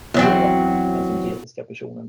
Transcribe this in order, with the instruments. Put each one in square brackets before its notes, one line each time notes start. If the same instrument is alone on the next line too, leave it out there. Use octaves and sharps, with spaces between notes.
[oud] E2 F#3 C4